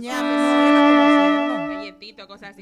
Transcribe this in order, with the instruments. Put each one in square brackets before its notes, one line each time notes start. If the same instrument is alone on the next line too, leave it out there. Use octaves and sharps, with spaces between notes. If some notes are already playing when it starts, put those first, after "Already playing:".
[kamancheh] D4 E5